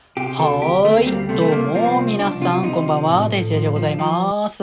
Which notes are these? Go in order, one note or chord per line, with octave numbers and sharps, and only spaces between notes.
C3 G4
D2 A4
D2 G4
D2 A3
C4
G3 A#3
C3 A3
A3
C2 A#3
F3 A#3
C4
C2
C2 D4
C3 F4
C3 D#4
F3
A2
A2
F3
F3
F3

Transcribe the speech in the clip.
はーい。どうも、皆さん、こんばんは。デジェジでございます。